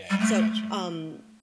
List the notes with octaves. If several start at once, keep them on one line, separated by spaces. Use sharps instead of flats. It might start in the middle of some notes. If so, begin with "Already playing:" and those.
G3
A3